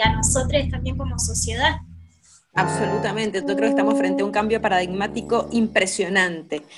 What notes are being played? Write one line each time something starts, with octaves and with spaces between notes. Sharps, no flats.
F1 E2 A#2
F#2 C3 D#3 F3 G#3 F#4 A5 F6
C#4
D2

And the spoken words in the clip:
a nosotros también como sociedad. Absolutamente, yo creo que estamos frente a un cambio paradigmático impresionante,